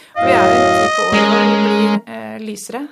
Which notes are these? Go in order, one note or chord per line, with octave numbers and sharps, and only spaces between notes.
F#2 A2 D#5 F5
G#3 C#4 A#4